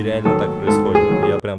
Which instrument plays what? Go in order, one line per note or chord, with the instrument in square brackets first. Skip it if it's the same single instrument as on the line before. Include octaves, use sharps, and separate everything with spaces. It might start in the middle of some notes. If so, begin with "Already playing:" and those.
Already playing: [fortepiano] G#2
D#3 F#3 A4
G#2 A4
G#4
D#3 F#3
G#4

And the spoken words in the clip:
реально так происходит. Я прям